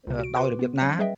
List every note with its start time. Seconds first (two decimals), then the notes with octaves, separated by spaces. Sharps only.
0.07 C#2 C3
0.19 F#4 D7
0.36 F#4 B4 C6 D6
0.59 B3
0.82 F#3 C#4
0.99 G3 G#4 B4 D#5 E5 G5